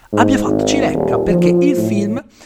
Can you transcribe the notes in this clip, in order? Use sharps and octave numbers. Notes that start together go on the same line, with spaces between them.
G#2
G#1
D#1
F3
A2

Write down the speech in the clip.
abbia fatto cilecca perché il film